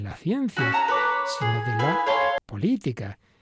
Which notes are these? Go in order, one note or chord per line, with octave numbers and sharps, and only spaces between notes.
C#4 D#4 F#4
A5 A#5
B4 C#5 D6
G#4
E4 B4 F5 G#5
C#5 F5 A5 C6